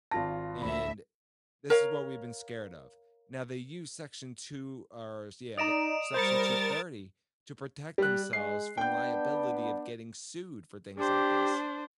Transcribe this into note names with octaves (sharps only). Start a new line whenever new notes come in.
G#1 F4 A5 A#6
D2 E5 B5
A#4 C#5 F5
D#4 D5 D#5 A#5 D#6 D7 E7
G3 A#4 C5 B5 A6 C#7
G3 F#6
G#3 C7
B3 D4 G5 G6
D4 G4 C5